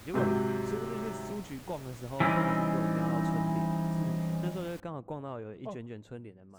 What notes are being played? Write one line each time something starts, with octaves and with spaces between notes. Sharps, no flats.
G#2 C3 F#3 G6
E3 G3 C4 C#4 D#4